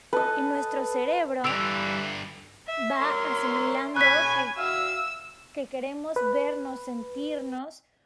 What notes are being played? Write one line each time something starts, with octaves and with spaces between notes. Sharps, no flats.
A4 B4 D#5
G2 D3 E3 G3 E5 E6 D7 F7
E5
A#4 C#5 E5 C6
C#4 G#5 B5 C#6 F#6 B6
F#4 E5 F5 E6
B4